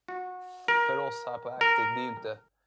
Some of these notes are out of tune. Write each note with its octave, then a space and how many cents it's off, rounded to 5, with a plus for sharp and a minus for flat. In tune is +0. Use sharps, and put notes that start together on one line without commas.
F#4 -20
A#4 +20
A#4 -10